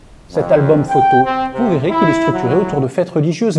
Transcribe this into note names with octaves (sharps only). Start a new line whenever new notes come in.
F2
G5
C4
C3
E4
F#3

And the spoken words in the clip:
cet album photo, vous verrez qu'il est structuré autour de fêtes religieuses.